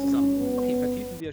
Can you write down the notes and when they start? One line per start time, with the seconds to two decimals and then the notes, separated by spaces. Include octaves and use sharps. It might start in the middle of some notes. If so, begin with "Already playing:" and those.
Already playing: G#2 F#3 C#4
0.37 B3